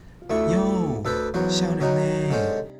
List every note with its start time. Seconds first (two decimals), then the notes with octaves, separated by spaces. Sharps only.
0.30 D2 A3 E4 C#6
1.05 D2 A4 B4 C5
1.34 E2 F#3 F#4 C5
1.80 F#3 C#4 D#4 F#4
2.31 D3 G#3 C#4 C5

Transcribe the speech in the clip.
哟，笑人呢？